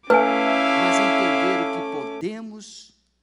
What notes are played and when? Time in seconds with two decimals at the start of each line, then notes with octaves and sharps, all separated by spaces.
0.10 A3 C#4 E4 B4 E5 F5 G#5 D6